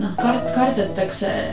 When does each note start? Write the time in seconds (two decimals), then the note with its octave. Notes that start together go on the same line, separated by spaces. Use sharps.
0.18 E3 F#5
0.28 E5
0.36 D#5
0.42 E3 E5
0.64 E3
0.87 E3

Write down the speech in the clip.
noh, kard-, kardetakse